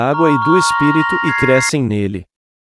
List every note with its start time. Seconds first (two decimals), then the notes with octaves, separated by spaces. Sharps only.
0.13 A#5 C#6 F6
0.41 A#5 C#6 F6
0.70 C6 F6 A#6 F7
0.98 C6 F6 A#6 F7
1.27 F6 G#6 C7
1.54 C7